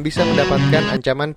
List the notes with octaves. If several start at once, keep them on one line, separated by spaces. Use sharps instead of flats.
A2 B4
F#3
C#3
G#3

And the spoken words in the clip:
bisa mendapatkan ancaman